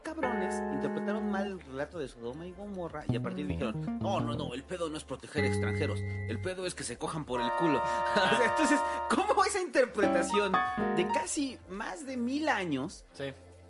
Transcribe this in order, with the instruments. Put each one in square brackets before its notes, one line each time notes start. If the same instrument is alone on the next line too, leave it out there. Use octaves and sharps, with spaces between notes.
[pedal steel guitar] G#3 F#4 A4
[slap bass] B2
F#3
E2
A3
D#3
A#3
A2
A#2
E1
[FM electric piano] G2 G#4 B6 C7
[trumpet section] F4 D5 D#5 A#5
[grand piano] G3 C#4 E4 G5
A#5 D#6
F#5 C#6 D#6 G#6 A6
G#3 A#3 F#4
A#5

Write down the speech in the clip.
cabrones interpretaron mal el relato de Sodoma y Gomorra y a partir dijeron, no, no, no, el pedo no es proteger extranjeros, el pedo es que se cojan por el culo. O sea, entonces, ¿cómo esa interpretación de casi más de mil años sí.